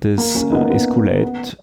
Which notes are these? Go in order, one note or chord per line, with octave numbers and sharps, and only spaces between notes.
A#3
A#3 C#4
B3 D#4
A#3
B3
B3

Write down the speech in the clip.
das äh, SQLite